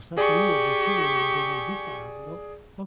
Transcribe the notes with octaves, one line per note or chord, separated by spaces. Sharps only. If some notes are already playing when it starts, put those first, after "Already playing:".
G4 G#4 D5 C#6